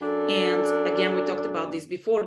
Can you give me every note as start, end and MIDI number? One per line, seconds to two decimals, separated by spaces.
0.01 1.83 42
0.01 1.83 62
0.01 1.60 69